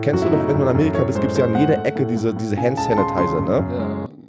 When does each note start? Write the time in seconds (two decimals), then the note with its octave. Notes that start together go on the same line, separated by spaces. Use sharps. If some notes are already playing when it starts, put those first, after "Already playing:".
Already playing: A2
0.13 F#2 F#4
0.22 E4
0.31 A3 D#4
0.40 E4
0.54 F#2
0.75 F#2
0.94 A2 C#5
1.15 G#3 C5
1.35 G#3 C5
1.55 G#3 F#5
1.75 A3
1.96 A2
2.16 A2
2.37 A2
2.57 C#3 G#5
2.77 C#2 A5
2.92 A5
2.97 C#3 C6
3.18 C#3 C6
3.38 F#2
3.59 F#2
3.79 G#3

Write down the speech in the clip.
Kennst du doch, wenn du in Amerika bist, gibt es ja an jeder Ecke diese, diese Hand Sanitizer, ne? Ja,